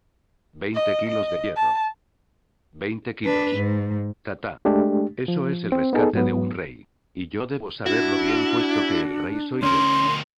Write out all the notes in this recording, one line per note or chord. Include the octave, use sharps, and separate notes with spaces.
D#5
D#5
A5
D4 B4
G#2
G#3 A3 D4 G4
F3
C4
B3 D#4 G#4 A4
G#2 F#3 B3
D4 E4 F#4
D2 C#4 A#4 C6